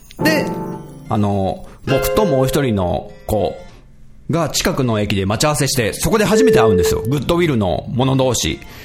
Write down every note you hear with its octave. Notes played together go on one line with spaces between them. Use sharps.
G#2 B2 E3 F3 G3 A3
G#4 C5 F5
A4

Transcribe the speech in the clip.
で、あの、僕ともう一人の子が近くの駅で待ち合わせして、そこで初めて会うんですよ。グッドウィルの者同士。